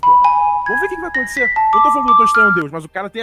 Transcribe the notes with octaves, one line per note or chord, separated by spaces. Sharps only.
B5
G#5
G#6
A#6
B6
A5
D6
D6
F6